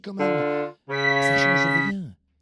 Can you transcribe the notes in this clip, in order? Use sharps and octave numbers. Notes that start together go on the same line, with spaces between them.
D3 F4
C#3 B6